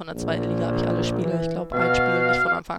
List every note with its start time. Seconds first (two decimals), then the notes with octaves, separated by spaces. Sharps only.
0.13 A#1
1.19 E3
1.73 B2 F5